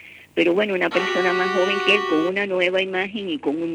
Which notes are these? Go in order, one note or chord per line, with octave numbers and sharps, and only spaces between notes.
F#4 G4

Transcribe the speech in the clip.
pero bueno, una persona más joven que él con una nueva imagen y con un